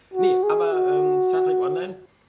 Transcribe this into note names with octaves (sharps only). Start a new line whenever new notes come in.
F#4
G#4
F#4